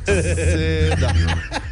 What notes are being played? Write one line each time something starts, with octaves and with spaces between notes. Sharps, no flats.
E2
E2
E2
E2
E2
E2
E2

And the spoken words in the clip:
Se, da.